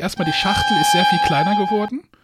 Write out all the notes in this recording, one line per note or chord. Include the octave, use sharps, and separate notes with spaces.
G5 G#5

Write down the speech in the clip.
Erstmal die Schachtel ist sehr viel kleiner geworden.